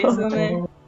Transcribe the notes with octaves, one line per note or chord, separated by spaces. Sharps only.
G3
A3
E3
F3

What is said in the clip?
coisa, né?